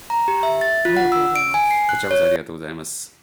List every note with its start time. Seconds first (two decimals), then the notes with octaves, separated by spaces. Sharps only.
0.10 A#5
0.28 G4
0.43 E5
0.61 A6
0.85 F4
0.97 F#5
1.12 E6
1.36 D7
1.54 G#5
1.71 C7
1.89 F#6
2.11 C#5